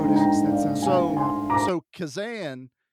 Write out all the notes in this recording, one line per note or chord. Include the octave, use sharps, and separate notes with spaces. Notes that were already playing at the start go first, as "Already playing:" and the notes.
Already playing: D3 G#3 D#4 G5 A#5
G5 A#5
D5 F5
F5 G#5
G#5 C6
A#5 D6